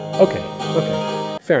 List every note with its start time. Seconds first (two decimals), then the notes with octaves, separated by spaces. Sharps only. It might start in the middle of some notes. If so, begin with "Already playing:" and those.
Already playing: G#2 D#3 G#3
0.13 D#4 G4
0.60 G#2 D#3 G#3 D#4 G4
0.93 A#4
1.00 G#4
1.07 D#4 G4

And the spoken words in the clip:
Okay, okay, fair